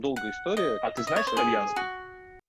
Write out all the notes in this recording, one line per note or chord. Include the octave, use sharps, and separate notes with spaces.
F#5
D#5
E5
D#5
C#5
C5
G#4
F#4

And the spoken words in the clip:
долгая история. А ты знаешь итальянский?